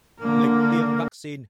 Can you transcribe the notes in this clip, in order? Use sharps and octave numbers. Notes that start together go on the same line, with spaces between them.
D3 A#3